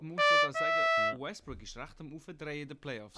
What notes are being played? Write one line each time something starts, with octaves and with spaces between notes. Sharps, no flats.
D5
E5